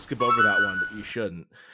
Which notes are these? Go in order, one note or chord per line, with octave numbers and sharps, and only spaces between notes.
C#6
E6
F#6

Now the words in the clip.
skip over that one, but you shouldn't.